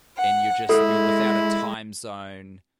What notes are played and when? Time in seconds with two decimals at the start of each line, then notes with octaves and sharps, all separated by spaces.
0.18 F#5
0.69 G#3 E4 A4